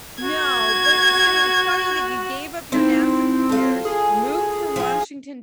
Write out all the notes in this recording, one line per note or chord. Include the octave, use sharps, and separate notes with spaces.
F#4 G#6
D#3 C4 E4
F4 A4
G#4
F3 F4